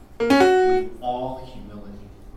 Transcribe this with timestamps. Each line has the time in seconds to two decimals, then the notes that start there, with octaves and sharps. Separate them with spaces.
0.20 A#3
0.30 C#4
0.40 F#4